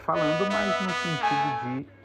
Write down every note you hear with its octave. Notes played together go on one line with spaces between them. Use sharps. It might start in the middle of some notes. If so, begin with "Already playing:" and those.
B3 D#5
B3 E5
B3
A3 G#5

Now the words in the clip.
falando, mas no sentido de